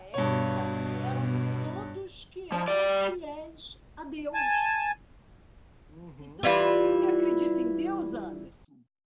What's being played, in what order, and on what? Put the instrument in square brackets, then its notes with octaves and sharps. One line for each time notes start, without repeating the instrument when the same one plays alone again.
[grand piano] G2 C#5 [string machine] B2
[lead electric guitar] F3
G3 D5
[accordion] G#5 A5
[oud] E3 G3 F4